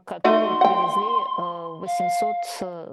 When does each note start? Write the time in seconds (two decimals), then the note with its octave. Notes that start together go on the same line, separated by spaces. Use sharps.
0.24 A3 D#4 F#4 C6
0.61 F#5 G5
1.86 F5